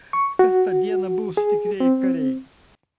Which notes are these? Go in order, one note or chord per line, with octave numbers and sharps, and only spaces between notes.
C#6
F#4
G#4
C4